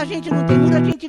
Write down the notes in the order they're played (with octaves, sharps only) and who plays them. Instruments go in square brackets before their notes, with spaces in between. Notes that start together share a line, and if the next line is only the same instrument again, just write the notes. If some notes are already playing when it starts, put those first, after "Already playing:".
Already playing: [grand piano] E3
E3
B2
B2